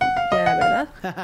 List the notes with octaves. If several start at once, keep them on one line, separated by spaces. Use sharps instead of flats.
F#5
F5
D#5
F#5
F5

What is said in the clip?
ya, ¿verdad?